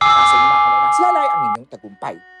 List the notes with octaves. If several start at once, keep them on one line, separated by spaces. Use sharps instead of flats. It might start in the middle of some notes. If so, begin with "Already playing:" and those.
G#5 D6 E6 C7